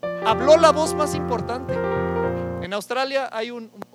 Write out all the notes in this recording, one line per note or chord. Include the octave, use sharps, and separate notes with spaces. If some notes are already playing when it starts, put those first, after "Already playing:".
F3 D5
G4
F2
F4
F3 G4
F3 G4
F2
F2
F2 C5
A#4
G4
F2 A#4
A#4
A#2 C5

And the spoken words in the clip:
Habló la voz más importante. En Australia hay un,